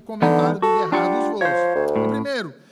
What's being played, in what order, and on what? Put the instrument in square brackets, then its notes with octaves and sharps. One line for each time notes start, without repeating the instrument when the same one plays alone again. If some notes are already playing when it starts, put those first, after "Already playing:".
[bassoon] D3 [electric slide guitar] E3 B3 D#4
[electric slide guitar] F#4 [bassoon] A4
[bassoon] G3 [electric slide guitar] D4 F4 F#5
[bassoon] F3 [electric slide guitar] C5 C#5
[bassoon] D2
[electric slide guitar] A2